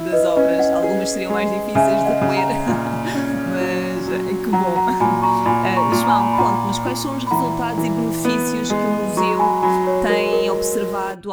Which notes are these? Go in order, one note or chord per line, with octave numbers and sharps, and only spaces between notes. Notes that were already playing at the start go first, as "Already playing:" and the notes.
Already playing: E4
B4 D#5
C#4 B4 D#5
D#5 F#5
G#4
G#3
C#3 E5 G#5
D#5 F#5
C#3
F#5 A#5
A#2
C#4
F#3
F#3
F#3 F#5 A#5
F#5 A#5
A#2 G#5 B5
A#5 C#6
A#2 G#5 B5
A#5 C#6
A#2
A#5
G#5 B5
B5
A#2 F#5 A#5
A#2
B5
E3 F#5 A#5
E3
B3
G#3
F#3 A#5 C#6
G#5 B5
F#3 G#5 B5
C#5
G#3 A#4
A#4